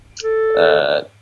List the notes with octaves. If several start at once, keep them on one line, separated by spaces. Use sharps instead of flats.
A4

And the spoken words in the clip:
uh,